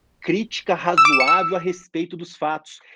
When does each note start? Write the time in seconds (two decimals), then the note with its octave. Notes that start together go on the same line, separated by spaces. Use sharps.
0.98 E6
1.05 D6
1.13 E7
1.20 C#7
1.28 E6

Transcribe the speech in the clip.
crítica razoável a respeito dos fatos